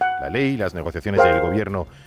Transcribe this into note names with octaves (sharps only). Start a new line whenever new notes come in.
F#5
G#4 A#4 C5 F5 G5